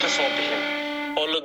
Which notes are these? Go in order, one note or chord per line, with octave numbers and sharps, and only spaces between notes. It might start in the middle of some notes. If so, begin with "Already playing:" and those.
D4 C#5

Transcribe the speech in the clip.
ka soo bixin oo la